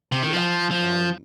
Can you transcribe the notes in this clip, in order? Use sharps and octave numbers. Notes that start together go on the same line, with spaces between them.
C3
D#3
F3
F3